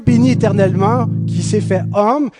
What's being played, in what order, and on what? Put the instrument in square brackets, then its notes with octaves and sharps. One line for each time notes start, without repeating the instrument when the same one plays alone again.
[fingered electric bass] A2 C#3 E3 F#3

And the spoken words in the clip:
béni éternellement, qui s'est fait homme.